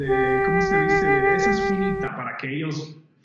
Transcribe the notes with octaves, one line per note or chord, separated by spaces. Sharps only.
G4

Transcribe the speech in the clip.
¿cómo se dice?, de esa espinita para que ellos,